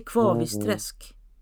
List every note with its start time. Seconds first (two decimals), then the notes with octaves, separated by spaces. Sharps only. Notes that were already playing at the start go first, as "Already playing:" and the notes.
0.20 A#2
0.51 G#2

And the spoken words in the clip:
Kvavisträsk